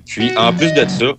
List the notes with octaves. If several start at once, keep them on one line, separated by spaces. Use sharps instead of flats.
F#4
F2
D5 D#5
C#2 F#3